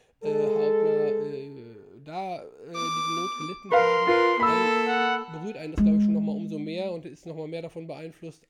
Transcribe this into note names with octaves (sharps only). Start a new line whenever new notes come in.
G#3 A4
D6
A#4 B4 F5 C6
F4 A#4 B4
A#3 A4 B5 E6
F#5
G#3